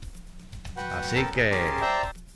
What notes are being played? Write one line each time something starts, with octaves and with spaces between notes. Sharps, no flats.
F#4 B4 F#5 G5
B3 C#4 A4 A#4 G5 A5
G#4
C#4 G4 G#4 A#4 A5 C6
C5 D5 E5 G5 A5 A#5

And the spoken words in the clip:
Así que